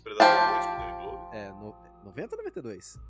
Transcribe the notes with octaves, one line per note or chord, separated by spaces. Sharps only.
F3 G4 F5 A5